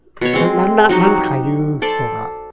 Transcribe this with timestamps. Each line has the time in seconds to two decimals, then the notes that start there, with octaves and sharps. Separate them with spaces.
0.21 B2 C#5
0.34 G#3 C4
0.89 F#3 D#4 F#4 G4
1.82 A4 C5 D5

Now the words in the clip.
な、なん、なんとかいう人が